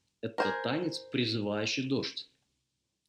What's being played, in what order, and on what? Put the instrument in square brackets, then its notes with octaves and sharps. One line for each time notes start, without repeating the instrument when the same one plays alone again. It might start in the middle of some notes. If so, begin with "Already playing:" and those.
[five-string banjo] A#4 C5 G#5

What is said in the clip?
Это танец, призывающий дождь.